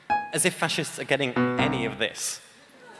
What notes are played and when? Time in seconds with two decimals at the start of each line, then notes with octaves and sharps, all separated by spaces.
0.10 G#5
1.36 B2
1.59 C2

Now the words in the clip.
as if fascists are getting any of this.